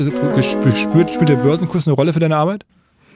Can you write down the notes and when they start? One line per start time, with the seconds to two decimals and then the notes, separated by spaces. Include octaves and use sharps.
0.10 B3 F#4 C#5
0.31 G#3 B3
0.51 D#4 B4
0.71 D#4
0.91 B4 F#5
1.11 B3 D#4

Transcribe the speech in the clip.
ihr das gespürt, spielt der Börsenkurs eine Rolle für deine Arbeit?